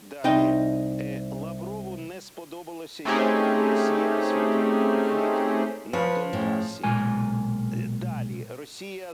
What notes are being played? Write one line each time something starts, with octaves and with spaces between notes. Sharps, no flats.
C2 D#4 D#5 G5
A3 C4 C#4 D#4 G4 G#4
F3 B4 C#5
A2 G#3 C#4
B1 A#2 G#3 A#4 G#5